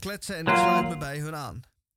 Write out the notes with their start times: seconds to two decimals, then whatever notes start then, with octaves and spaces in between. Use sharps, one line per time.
0.47 F#3 A#3 F4